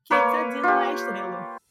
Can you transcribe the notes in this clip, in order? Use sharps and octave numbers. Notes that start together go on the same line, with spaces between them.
A#3 B4 C#5 D6
F4 G4